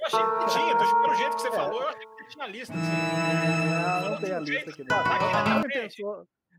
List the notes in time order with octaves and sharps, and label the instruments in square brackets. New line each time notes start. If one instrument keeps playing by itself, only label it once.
[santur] A3 [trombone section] A#4
[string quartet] D#3 E6 [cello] E3
[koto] B4
F#4
F#3
G#3
A3